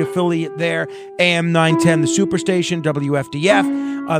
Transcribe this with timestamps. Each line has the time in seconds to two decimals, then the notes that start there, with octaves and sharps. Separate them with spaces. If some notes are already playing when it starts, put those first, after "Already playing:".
Already playing: G4
1.70 E4
3.50 C#4